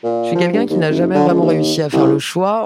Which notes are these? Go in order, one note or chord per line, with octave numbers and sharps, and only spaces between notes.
A#2
F3
G2
D#2
F#1
D3
C#2
D#2
C2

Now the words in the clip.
Je suis quelqu'un qui n'a jamais vraiment réussi à faire le choix